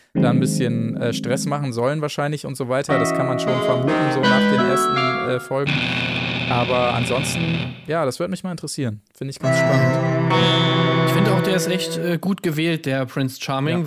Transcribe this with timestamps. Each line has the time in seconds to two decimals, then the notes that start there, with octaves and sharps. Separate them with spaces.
0.15 D3 D#3 F3 F#3 G#3 C4
2.89 E3 C#4 F#4 D#5 E5
3.46 G#3 A3
3.87 C3 D#3 D#4
4.23 G#3 B4 D#5 B5 F#6 G6
4.57 D3 B3 F#4 E5 G#6
4.96 F5 D6 F6
5.67 F2 B2
9.43 C3 E3 E5
10.30 F#3 B4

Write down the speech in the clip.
da ein bisschen äh, Stress machen sollen wahrscheinlich und so weiter. Das kann man schon vermuten, so nach den ersten äh, Folgen. Aber ansonsten, ja, das würde mich mal interessieren. Finde ich ganz spannend. Ich finde auch, der ist echt äh, gut gewählt, der Prince Charming, Ja.